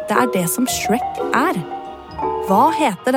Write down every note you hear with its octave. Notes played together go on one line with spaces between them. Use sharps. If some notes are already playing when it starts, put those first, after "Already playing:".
Already playing: D#5
F#4 B4
F5
F#5
G5
C#4 F4 G#4 B4
G5
A5
D4 F#4 A4 G#5
A5
A5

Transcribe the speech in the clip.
det er det som Shrek er. Hva heter